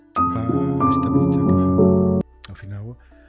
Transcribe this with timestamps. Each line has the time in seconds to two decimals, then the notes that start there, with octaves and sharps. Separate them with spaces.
0.16 F2 D#6
0.49 C#3 F3
0.80 F2 D6
1.14 C#3 F3
1.46 F#2
1.78 C#3 F#3 A3